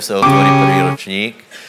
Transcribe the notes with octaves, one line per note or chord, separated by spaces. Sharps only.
C#3 C#4 G4 D6